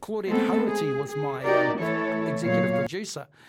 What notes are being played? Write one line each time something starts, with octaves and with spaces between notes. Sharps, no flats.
G#3 A3 B3 C4 A4
G#4
G#4
D#4 F#4 G4 A#4 D5
E3 A3 E4 A4 C#5
E2 A#2 F#3 C#5 F5